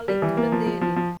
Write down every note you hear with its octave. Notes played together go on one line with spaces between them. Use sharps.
G3
E3
A#3
F3
F3
F3
F3